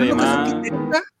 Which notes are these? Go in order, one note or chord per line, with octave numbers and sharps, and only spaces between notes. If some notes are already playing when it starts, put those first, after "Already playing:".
F#2 F3 A#3 D#4
D#3 G#3 B3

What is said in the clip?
mismos que son Además- quinteristas